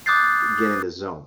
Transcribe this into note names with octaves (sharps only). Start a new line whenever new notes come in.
D6 D#6 F#6 G6 A6 C7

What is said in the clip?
get in the zone.